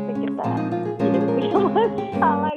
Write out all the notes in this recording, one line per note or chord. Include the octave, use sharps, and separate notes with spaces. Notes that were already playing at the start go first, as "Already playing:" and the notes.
Already playing: C#3 G#3
C#4
A#2 F3 G#3 C4
D#4
F4
G#4
A#2 F3 G#3 C#4 A#4
C5
G#4
A#4
G#4
F4
D#2 C#3 G#3 C4 G4
G#4
G4
G2 G3 A#3 C#4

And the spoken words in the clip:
sampai kita jadi punya masalah